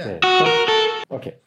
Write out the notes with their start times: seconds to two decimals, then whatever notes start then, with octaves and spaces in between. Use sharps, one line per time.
0.24 F#4
0.46 A#4
0.68 A4